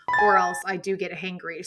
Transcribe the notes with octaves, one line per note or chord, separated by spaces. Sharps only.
B5
A6
G#5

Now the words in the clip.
or else I do get hangry.